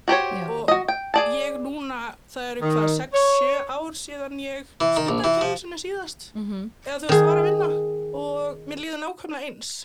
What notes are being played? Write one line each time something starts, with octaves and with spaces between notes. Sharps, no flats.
F#4 G4 C5 C#5
F#4 D#5
G5
G#4 D5 A5
D#3
C#5
E3
D#3
A#1
E3
F3
D#3 G#4